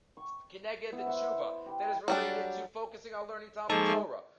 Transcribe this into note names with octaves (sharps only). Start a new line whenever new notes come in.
C#6
B3 E4
C5 E5 F#5
G4 B5
F#3 G3 D4
F3 G#3 A#3 D#4 A4 A5 C#6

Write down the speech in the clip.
Kineged the tshuva that is related to focusing on learning Talmud Torah.